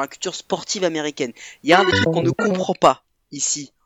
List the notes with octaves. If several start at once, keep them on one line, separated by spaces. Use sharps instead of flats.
F#4 B5
G2 B4 B5 A6 A#6
E3
C3
A3 A#4
F#3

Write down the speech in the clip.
la culture sportive américaine, il y a un des trucs qu'on ne comprend pas ici